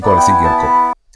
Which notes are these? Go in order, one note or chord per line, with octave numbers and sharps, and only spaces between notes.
B3 E4 D5
G5
G#5
A5
B5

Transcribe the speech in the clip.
con el zinc y el cobre.